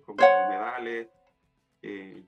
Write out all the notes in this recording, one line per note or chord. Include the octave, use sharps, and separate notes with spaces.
C5 C#5 F#5